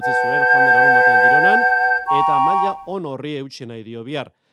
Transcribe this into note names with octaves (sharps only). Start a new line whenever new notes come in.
B4 F#5 A5 G6
G5 A#5 C#6